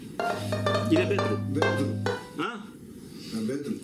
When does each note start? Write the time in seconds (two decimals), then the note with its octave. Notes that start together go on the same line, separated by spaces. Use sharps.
0.19 F5
0.30 G#2 G3 B3 D#5
0.52 D#5
0.66 D5
0.74 D#5
0.96 D#5
1.18 D5
1.62 C5
2.06 B4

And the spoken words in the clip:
Ili je Bedru? Bedru. A? Na Bedru.